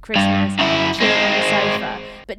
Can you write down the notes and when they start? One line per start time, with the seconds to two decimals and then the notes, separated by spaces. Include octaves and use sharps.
0.16 G2
0.59 F#2 E4
1.00 G#3 C4